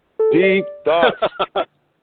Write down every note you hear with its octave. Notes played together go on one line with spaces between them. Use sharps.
A4
G4
D5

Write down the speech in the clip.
Deep thoughts,